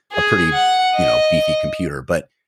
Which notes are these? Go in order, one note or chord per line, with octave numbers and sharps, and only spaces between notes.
G#4
F#5
D#5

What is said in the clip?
a pretty, you know, beefy computer, but